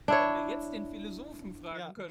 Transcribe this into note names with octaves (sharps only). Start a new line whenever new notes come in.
D4 E4 C#5